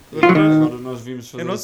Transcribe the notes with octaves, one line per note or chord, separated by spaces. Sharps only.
F4
F#3
D#3